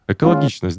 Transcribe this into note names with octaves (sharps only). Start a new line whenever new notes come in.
G#3 C#4 F4